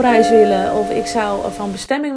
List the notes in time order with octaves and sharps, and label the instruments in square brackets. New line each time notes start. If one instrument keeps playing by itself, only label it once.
[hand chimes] D4 G#4 B4 F5 A6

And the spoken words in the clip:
reis willen, of ik zou van bestemming